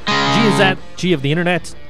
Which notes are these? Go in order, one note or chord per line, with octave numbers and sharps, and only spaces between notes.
C#3 G#3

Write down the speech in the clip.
G is at G of the Internet.